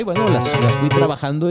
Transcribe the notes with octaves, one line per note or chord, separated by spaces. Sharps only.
C#3
B2
D3
C#3
B2
C#3
C#3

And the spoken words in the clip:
y bueno, las, las fui trabajando